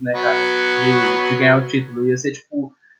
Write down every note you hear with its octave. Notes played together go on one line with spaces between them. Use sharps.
F#3 B3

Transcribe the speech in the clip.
né, cara? De, de ganhar o título. Ia ser tipo